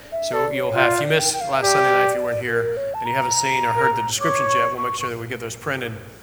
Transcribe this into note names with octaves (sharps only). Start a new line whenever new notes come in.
E5
A4 D5
C#5
F4 D5
D5
G5
G5
F5
G4 D5
A#4
C#5
A5
A#5
A#4
C#5 D6
C#6
C#6
C#6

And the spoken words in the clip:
So you'll have, if you missed last Sunday night, if you weren't here, and you haven't seen or heard the descriptions yet, we'll make sure that we get those printed